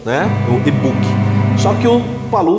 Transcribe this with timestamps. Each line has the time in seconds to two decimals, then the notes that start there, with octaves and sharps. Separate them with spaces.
0.17 D#2 G#2 C3 G3 B3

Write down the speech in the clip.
né, o e-book. Só que o Palu